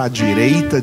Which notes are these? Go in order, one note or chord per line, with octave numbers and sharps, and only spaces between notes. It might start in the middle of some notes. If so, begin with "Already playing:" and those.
D4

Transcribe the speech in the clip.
à direita